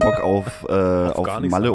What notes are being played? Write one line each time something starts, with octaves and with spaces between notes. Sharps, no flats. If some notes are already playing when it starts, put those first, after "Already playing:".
D#5